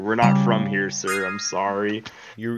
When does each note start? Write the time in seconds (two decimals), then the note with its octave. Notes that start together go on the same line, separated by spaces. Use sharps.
0.22 C#3 G3
1.07 D#6 F6 G#6 A#6 C7 D#7